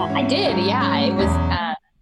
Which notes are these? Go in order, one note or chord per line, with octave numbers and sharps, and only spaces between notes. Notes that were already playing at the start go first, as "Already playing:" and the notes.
Already playing: G#2 E3 E4 F#4
C#4
G#2 F#3
C#4
E2 B2 F#3